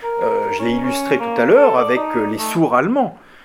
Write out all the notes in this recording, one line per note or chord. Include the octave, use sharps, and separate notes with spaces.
A#4
C#4
C#4
A#3
A4
D5
D#4
A3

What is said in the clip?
euh, je l'ai illustré tout à l'heure avec les sourds allemands